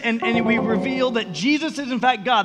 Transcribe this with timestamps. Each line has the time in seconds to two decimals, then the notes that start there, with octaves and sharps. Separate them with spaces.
0.22 F#4
0.34 F3
0.46 A3
0.58 C4
0.70 F#3